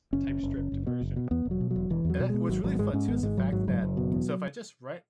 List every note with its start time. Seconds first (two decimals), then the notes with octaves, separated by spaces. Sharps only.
0.13 F#1 C#4
0.28 F#1
0.43 F#1
0.57 F#1
0.72 F#1
0.87 B2
1.01 F#1
1.16 B2
1.31 E2 B3
1.45 E1
1.51 F#3
1.61 B2
1.71 F#3
1.76 E1
1.90 E1 E3
2.05 E2
2.10 F#3
2.20 B2
2.30 B2 G#3
2.49 G#1 F#3
2.64 G#1 F#3
2.75 B3
2.79 G#2 G#3
2.94 G#2 C#4
3.08 G#1 B3
3.23 G#2 G#3
3.38 G#1 F#3
3.52 G#2 F#3
3.67 F#1 F#3
3.82 F#1
3.97 B2
4.12 E2